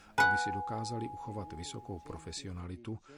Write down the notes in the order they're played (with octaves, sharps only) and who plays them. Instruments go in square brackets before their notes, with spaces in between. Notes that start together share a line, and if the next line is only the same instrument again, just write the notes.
[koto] B4 F#5 [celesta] G#5